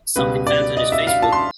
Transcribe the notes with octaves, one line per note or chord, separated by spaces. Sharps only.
C#2 B2 G3 B4
D5
D#5
E5
F5
A5
C6